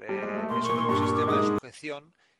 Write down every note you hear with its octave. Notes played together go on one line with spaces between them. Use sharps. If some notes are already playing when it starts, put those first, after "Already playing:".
G3
G#3
A3
A#2 A#3 C6
C#6
A#2 A#3
C6
G2 G3 C#6
C#6
D6
G#2 G#3 D#6